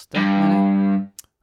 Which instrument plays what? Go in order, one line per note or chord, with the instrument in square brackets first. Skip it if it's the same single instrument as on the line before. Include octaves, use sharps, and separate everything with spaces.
[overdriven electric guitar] G2